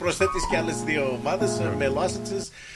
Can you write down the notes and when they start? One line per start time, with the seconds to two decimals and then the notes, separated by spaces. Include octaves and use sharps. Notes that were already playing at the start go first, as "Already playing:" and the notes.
0.20 D#6
0.27 C#6
0.35 B5
0.43 A#5
0.50 A#2 G#3 G#5
1.40 A#2 G#3 E5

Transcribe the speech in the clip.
προσθέτεις και άλλες δύο ομάδες ε, Ναι, με licenses